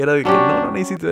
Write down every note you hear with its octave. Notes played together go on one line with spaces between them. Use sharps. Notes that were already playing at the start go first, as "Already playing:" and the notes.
F#3 C#4 D4 G4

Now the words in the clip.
era de que no, no necesito